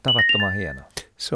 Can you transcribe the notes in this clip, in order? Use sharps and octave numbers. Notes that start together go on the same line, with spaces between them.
F#7
A#6
F7
A6